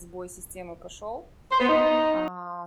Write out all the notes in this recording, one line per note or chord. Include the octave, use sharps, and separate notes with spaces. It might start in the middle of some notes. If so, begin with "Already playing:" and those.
C5
B3
D#4